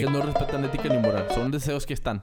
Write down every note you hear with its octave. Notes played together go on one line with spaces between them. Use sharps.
E4
F5
F5
A4
D#3
A3
D#5
D5
G#3
F#4